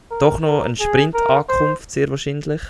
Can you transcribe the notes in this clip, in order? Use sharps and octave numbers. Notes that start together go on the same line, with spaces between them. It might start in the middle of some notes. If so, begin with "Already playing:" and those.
A#4
A#4
G#4
A#4
C5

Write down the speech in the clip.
doch noch eine Sprintankunft, sehr wahrscheinlich.